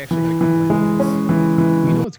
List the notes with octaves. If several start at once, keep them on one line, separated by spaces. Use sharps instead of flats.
E3
E3
G#3
C#4
E3
E3
B2